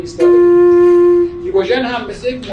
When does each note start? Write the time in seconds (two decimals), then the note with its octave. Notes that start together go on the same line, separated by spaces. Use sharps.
0.20 F4